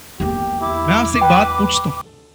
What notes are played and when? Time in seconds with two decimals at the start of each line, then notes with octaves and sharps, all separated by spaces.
0.20 E2 A#3 G4
0.61 E4 D6
1.21 B4 G5